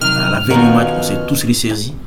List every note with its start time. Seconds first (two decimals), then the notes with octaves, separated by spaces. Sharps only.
0.01 C3 D#3 F#3 F6
0.50 B2 D#3 F3 C#4 F#4 A#4